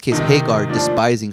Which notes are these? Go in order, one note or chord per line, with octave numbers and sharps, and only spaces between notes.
C3 D#3 D#4
A#2 F3 D4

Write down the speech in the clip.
case, Hagar despising